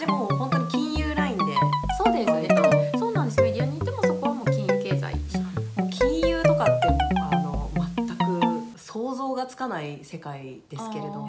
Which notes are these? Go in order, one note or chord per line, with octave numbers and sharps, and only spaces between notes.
G3 C6
C#3 C#6
E3 D6
B3
D2
F#3
G3 C#6
B5
D3
B5
G1
F#5
A#3 F5
A#3 D#5
F#3 D#5
D5
D#5
D3 D5
B3
D3
G2 C5
D3
G2
F#3 B4
A#3
C#3 C5
G3 B4
C#3
D2
F#3
A2
F#3
G1 B4
G1 C5
D#3 D5
B2 D#5
F5
C#2
F#5
F#3
G5
F3 G5
G#1
F3
A#3
F3 A#5
A#3 A5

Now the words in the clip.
でも本当に金融ラインでそうですね、うん。そうなんですメディアに行ってもそこはもう金融経済、もう金融とかってあの全く想像がつかない世界ですけれども。